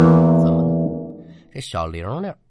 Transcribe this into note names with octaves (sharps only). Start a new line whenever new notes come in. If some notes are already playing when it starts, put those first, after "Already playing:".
Already playing: E2 E3 A#3